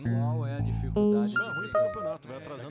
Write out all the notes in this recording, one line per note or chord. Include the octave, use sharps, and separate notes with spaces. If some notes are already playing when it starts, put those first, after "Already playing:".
A#2
A1
G#3
F6
D#5